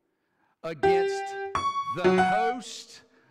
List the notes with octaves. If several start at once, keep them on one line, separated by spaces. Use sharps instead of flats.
G4
C#6
F#3
F#5